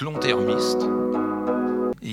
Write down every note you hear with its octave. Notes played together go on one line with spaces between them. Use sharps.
G#2 F#3 B3 F#4
G#2 F#3 B3 F#4
G#2 G#3 B3
G#2 G#3 B3
B2 B3 G#4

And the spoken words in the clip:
long-termiste. Il